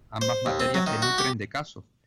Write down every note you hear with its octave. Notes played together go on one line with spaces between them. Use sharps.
C5
D#2
C4
F#3
D#3
F#4
G4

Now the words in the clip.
Ambas materias se nutren de casos,